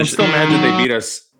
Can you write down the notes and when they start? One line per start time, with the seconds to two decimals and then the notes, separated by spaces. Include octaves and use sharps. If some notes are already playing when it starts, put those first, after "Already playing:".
0.21 D#3
0.50 F#3